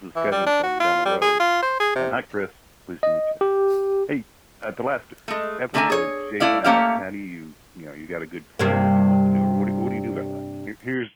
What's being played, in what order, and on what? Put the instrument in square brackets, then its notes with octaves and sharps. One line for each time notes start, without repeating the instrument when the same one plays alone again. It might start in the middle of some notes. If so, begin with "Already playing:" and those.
[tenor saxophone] E3
G3
D4
F#4
F4
G3
G#4
F4
C5
G#4
C3
[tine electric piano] D#5
G4
[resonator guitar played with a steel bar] G#3 A3
D3 A3 D4 A#4 E5 G#5
G#4 C#5
A3 E4 D5 F5
A3 A#3 C#4 G4 E5 F5
[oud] G2 C3 A#3